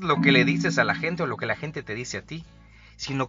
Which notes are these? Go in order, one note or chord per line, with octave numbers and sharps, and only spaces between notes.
E3 F3 A3 B3 C#4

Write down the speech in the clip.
lo que le dices a la gente o lo que la gente te dice a ti, sino